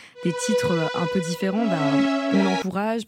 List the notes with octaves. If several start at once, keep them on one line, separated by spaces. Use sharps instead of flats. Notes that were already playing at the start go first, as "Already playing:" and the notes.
B4
C#4 E5
A#4 G#5 B6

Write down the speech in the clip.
des titres euh, un peu différents, bah on encourage.